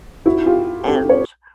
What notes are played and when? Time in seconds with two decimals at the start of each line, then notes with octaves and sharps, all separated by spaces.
0.26 E4 F#4
0.46 F4 G4
0.87 G4 A4
1.09 C#5